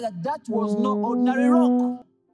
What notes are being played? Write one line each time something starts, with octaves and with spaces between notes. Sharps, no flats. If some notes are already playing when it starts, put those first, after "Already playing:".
G#3
B3
B3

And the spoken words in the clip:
that that was no ordinary rock.